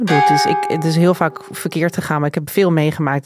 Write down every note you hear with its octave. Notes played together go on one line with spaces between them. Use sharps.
G4 G#4 F#5 G#5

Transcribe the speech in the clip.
Ik het, is, ik, het is heel vaak verkeerd gegaan, maar ik heb veel meegemaakt.